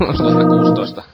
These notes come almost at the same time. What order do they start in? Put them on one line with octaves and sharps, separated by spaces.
D#4 B2 A#3 F3